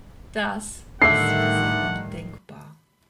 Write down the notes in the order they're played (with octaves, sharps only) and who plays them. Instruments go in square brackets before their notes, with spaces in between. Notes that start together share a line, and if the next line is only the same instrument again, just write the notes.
[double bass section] A2 D#3 G3 [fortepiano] D3 A3 E5 [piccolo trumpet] F#5 [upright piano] C7